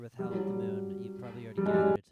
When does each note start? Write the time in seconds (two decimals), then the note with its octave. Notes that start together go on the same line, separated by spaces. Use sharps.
0.19 G3
0.33 F#3
0.46 G3
1.57 G3
1.66 G#3
1.74 G3